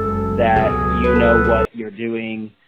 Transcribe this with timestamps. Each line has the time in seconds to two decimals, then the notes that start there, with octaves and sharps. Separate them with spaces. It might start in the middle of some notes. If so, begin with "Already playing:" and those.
Already playing: F#1 F#2 C#3 G#3 A4
0.56 C#2 B2 F#3 G#4
1.04 B4
1.16 A4
1.45 A4